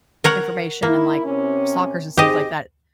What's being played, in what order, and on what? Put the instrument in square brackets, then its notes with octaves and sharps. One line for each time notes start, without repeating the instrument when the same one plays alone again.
[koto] A#4 C#5 F#5
[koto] A#3 [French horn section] E4
[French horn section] C3 C#4
[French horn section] C4 D#4 G#4 [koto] G4 D#5